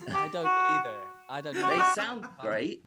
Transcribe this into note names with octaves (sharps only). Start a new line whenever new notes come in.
G4
F#4
F#4
G4
F#4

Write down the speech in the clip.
I don't either. I don't. They sound great.